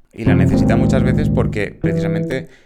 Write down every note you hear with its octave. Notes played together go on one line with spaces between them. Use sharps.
F#2 C3 F3
G#1 C#2 A#2 C4
E3